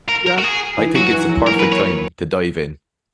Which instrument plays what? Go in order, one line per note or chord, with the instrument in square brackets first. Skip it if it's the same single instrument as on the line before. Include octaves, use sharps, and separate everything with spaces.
[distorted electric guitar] A#4
A#4
F#4
G#4
[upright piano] E3
[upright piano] F#3 [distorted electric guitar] F#4
[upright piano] E3
F#3
[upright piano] A#3 [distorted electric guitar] A#4
[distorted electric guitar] B4
C#5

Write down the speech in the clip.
yeah. I think it's the perfect time to dive in.